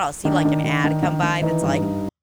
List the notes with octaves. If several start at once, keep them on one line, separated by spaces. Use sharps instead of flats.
D#3 D4
D#3
D#3
D#3
D#3
D#3
E3 D#4
G2
G2